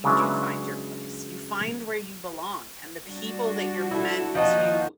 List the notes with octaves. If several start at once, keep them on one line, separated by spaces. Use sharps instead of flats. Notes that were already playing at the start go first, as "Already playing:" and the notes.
C#3 F#3 G#3 D4 E4 B4
G3 D4 F#4
A3 E4
D#2 F3 D#4 F4 F#4